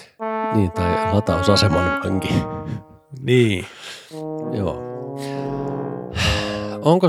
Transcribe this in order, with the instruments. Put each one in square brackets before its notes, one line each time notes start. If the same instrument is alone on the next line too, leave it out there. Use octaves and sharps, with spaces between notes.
[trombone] A3
A3
C#4
C#4
D#3
[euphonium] D#3
[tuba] B2
[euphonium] C#3
[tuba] B1
G#2